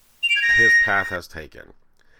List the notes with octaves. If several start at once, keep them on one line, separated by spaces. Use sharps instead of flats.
F7
D7
G#6
A#6